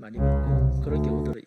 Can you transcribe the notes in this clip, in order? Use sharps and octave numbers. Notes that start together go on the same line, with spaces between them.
C#2 C#3
C2
D2